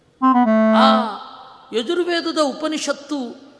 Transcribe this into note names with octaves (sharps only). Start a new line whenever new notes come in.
C4
B3
A3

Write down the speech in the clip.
ಆ ಯಜುರ್ವೇದದ ಉಪನಿಷತ್ತು